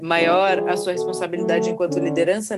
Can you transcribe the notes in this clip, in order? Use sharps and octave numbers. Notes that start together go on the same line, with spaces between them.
A#2 C#3 F#3 B3 D#4
E3 F3 G3 F4 G4 G#4
B2 E3 F#4 A4
F#3 A3
D3 C#4